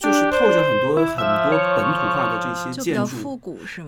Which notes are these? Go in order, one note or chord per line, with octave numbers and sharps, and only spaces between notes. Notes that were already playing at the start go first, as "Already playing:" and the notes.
D4 G4
C5
E4
F3 E5
C#5